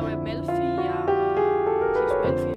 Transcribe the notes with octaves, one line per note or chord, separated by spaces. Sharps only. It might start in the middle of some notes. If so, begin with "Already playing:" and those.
Already playing: F2 D3 E4
F4
F#4
G4
G#4
A4
A#4
B4
C#5
F2 D3 C5